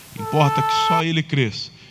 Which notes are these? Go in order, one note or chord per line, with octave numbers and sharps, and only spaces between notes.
A4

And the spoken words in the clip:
Importa que só Ele cresça,